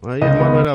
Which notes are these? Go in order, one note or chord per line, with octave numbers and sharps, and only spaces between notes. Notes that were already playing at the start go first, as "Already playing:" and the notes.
C#2 D#5
B3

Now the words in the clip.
ahí el malo era